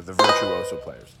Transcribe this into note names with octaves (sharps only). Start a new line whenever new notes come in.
B4 C5 D#5